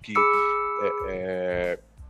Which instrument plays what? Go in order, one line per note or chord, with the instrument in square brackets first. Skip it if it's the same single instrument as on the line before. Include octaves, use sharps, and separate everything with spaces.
[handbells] G#4 B5 D6 E6 C#7